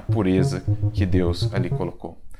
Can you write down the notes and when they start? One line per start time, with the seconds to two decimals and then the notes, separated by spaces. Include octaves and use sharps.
0.09 A2
0.38 C#3
0.68 G#2
0.83 G#2
0.97 F#2
1.13 F#2
1.27 F2
1.42 A#2
1.57 B2
1.71 C#3